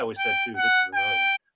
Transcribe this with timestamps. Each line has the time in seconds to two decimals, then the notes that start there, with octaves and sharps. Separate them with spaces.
0.18 G5
0.57 F#5
0.95 G5